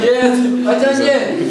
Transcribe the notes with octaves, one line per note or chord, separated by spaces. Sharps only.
B3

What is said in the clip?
Нет, хотя нет.